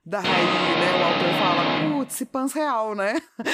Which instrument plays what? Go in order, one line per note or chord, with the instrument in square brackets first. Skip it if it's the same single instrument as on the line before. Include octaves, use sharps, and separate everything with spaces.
[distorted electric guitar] C#2 D#3